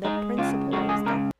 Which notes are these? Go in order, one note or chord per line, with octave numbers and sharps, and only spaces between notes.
G#3 D#4
C#3 F4
G#3 F#4
G#4
C#3 A#4